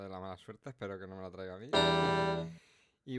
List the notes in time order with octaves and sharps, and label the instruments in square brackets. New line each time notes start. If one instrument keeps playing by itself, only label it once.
[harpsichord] E2 D4 A#5 [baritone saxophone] G3